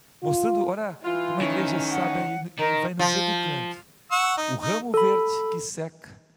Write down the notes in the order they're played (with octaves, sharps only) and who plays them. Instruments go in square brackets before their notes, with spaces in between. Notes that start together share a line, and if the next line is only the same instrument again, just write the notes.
[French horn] F4
[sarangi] E3 [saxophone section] F4
[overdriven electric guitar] D#3 [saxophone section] F3 A3 C#4
[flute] F#5
[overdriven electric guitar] D#3 [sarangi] D#4 [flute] A#4
[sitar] F3
[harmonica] F#5 C#6 E6
D#4
D#4
[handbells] A4 B5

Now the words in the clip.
mostrando, olha como a igreja sabe e, e vai nos educando. O ramo verde que seca